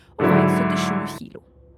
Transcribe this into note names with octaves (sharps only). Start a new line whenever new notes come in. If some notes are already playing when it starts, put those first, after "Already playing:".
G#2 D3 F#3 E4